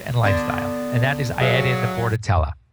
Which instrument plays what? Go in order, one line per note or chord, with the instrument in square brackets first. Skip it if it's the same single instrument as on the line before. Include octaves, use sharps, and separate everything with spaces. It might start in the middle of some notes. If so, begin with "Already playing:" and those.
[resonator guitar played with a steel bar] D3 D4 D5 [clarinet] B3
[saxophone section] F#3 [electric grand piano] G#4 E5 F5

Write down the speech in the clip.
and lifestyle. And that is, I add in the Bordetella.